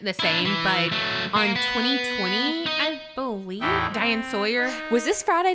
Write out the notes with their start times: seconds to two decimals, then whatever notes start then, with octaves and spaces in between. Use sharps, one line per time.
0.20 D4 E4
0.45 E3
0.92 F#3 A3
1.36 A#3
1.56 B3
2.66 D#4 D#5
3.61 E2 A2 E3 D#4 E4 G5
3.93 C4
4.58 D#4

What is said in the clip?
the same, but on 2020, I believe, Diane Sawyer, Was this Friday